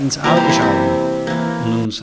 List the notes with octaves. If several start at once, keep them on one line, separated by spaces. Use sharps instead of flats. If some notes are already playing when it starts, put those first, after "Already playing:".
C3 E3 G3 A#3 A#4
C5
E4
C4
E3 A#3